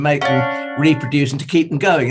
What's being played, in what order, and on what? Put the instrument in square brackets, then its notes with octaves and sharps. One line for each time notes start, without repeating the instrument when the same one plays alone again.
[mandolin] C#4 D4 [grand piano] C#5 F5 F#5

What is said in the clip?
make them reproduce and to keep them going.